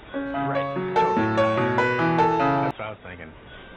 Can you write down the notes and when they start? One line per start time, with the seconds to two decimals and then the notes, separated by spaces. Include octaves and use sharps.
0.14 C#4
0.34 C#3
0.55 C#5
0.76 F#3
0.96 A4
1.16 A2
1.37 C#5
1.57 B2
1.78 B4
1.99 E3
2.18 A4
2.39 C#3